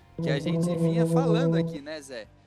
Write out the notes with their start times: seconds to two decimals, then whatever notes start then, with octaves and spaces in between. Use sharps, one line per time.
0.18 E3
0.27 D#3
0.46 F3
0.52 E3
0.63 F3
0.75 E3